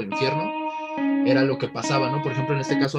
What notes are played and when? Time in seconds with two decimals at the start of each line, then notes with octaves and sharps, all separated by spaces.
0.12 D#4
0.98 C#4
1.84 D#4
2.26 D#4
2.69 C#4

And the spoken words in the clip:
al infierno, era lo que pasaba, ¿no? Por ejemplo, en este caso